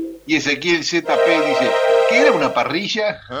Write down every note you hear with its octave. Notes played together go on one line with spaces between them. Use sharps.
A#4 C5 D#5 E5 G5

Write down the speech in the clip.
y Ezequiel ZP dice, ¿qué era una parrilla?